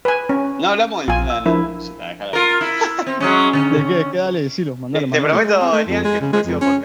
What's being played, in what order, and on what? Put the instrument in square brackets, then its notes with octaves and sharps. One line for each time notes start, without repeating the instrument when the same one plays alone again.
[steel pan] B4 G#5
C#4
[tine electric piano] A#1 [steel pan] F4 G#5
[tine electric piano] E6
[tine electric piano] F3 D4 A#4 [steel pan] E4
[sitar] F4 A#4
E4
C4
F#3 G#3 C#4
D3 C#4
[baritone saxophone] A3
G#3
C4
A3
F2
G#3
C#3
G#3
F2
C#4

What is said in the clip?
No hablamos del. No, no, ya dejalo ahí. ¿De qué? ¿Qué? Dale, decilo, Te, mandalo. te mandalo. prometo, Elian, que el próximo podcast